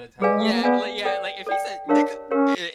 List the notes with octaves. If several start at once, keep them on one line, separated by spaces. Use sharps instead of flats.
G3 G#4 B4 D5 F5 G#5
G#3
A3
A#3
B3 G#4 B4 D5 F5 G#5
A4 D5 G5
A4 D5 G5
D4 G4 A#4 C#5 F5
C#4 G4 A#4 C#5 F5